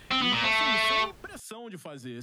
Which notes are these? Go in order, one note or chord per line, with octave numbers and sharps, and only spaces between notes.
C4
B3
A#2
A3